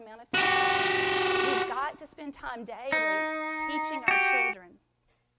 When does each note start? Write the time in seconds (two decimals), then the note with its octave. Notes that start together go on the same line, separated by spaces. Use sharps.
0.34 F#4 G4
2.92 D#4
4.08 F#4 G4